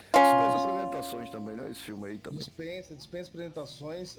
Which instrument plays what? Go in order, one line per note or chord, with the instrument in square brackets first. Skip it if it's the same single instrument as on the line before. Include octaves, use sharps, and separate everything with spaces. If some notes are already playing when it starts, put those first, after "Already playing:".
[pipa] C#4 F4